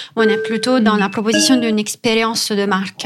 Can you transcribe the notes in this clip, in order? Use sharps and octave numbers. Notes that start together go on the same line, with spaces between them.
A4 G6
E7
D#4 D#5 G#6 F7 F#7